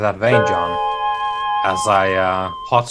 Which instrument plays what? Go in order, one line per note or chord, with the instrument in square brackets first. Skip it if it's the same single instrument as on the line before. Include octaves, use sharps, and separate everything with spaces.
[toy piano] A4 C5 D5 [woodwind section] G#5 [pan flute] C6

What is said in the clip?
that vein, John, as I uh, hot